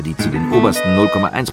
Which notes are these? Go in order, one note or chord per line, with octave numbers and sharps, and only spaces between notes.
A2 G#3 D#4
D3 B3 A5
A3
B4 D#5